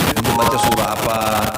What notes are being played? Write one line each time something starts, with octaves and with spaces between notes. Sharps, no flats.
G#5
A#5
C6
D#6
G#5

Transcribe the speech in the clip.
untuk baca surah apa,